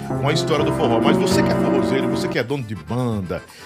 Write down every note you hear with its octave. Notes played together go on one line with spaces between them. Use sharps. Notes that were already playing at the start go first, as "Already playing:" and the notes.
Already playing: C#2 F3
C3
F3
C2
A#2
F#3
C2
A#2